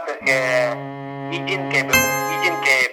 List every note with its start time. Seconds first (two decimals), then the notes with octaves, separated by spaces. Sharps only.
0.22 C#3
1.93 G#4 C5 C6